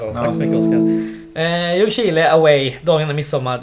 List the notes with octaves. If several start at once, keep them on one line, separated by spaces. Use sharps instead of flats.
E3 A3 E4